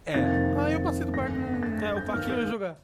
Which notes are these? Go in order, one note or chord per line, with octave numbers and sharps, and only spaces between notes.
F2 C3 D#3 A#3 A6
G2 D3 A3 C4 A#6
A#6
A6
A#6
G6
G2 D#3 A#3 F6
G6